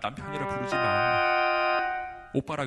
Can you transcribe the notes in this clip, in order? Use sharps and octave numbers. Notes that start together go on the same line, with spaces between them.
G3
F4 D#5 F#5 G5